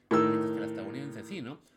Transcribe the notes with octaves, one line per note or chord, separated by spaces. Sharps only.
A2 D#3 E6